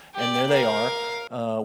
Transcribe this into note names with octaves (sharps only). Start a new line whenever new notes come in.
G4 D5
A#4 F5